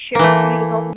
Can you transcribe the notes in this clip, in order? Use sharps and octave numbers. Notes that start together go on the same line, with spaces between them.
E3 A3 A#3